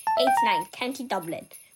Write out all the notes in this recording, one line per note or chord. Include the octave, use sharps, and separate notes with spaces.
A5
E5
G5
A#5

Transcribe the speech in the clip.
age 9, County Dublin.